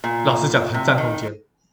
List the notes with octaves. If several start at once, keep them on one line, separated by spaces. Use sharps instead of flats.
A#2
C3
D#3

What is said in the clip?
老实讲，很占空间，